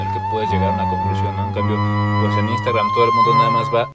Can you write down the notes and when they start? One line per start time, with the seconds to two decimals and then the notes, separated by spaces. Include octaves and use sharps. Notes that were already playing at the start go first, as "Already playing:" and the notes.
Already playing: G2 A5
0.47 F#2
1.01 G2
1.57 G#2 B5
2.67 C6
3.23 C#3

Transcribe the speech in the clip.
el que puedes llegar a una conclusión, ¿no? En cambio, pues en Instagram todo el mundo nada más va